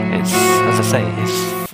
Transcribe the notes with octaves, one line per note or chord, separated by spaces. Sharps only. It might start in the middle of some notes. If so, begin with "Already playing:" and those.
Already playing: A2 F#3
A2 F3 F#4
A2 F3 F#4